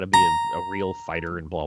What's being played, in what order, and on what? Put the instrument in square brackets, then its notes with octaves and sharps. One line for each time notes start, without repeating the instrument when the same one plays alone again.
[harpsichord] A#5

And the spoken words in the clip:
to be a, a real fighter and blah